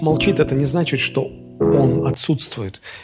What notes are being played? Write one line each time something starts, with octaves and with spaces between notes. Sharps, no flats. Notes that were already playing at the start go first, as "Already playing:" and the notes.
B2 F#3 C#4 E4
E2 C#3 E3 G#3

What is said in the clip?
молчит, это не значит, что Он отсутствует,